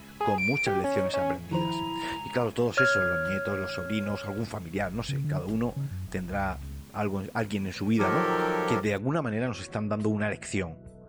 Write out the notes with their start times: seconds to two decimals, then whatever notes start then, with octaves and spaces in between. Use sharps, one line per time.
0.21 G#4
0.38 D7
0.67 G4
0.84 C#4
1.14 C#4
1.51 D#3 F3 E4 C5 A#5
2.77 C#5 F6 G#6
4.77 F1
4.92 G1
5.09 C#3
5.24 D3
5.46 F#1
5.76 C#3
5.91 F#2
6.07 F1
6.29 C#2
7.99 D#3 F3 F#3 G4 A4 A#4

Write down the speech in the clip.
con muchas lecciones aprendidas. Y claro, todos esos, los nietos, los sobrinos, algún familiar, no sé, cada uno tendrá algo, alguien en su vida, ¿no? Que de alguna manera nos están dando una lección.